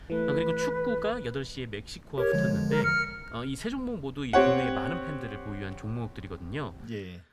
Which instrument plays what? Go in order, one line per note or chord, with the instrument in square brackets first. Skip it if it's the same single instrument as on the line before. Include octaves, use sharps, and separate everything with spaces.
[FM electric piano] E3 A3 [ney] B4
[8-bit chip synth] G4 A#4 [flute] C#5
[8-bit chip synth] D3 F3 G#3
[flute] A#4
[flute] F6 [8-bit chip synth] C#7
[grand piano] C4 G4 C#5 F#5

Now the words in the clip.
어, 그리고 축구가 8시에 멕시코와 붙었는데 어, 이 세 종목 모두 이 국내에 많은 팬들을 보유한 종목들이거든요. 예.